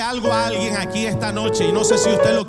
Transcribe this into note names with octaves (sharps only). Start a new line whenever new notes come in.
A2 C#5
F#3
F#3
A2
A2 A4
G#4
F#3 A4
B4
F#3 D5
C#5